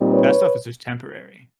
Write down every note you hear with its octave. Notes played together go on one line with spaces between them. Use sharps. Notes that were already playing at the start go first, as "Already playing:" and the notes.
Already playing: A#2 G3 C4 D#4
B4 C#5